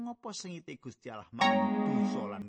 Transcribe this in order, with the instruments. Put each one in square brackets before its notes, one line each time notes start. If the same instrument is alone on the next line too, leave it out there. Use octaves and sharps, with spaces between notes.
[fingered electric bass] G3 B3 [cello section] G#3 [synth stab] C#5 A#5 [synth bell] G5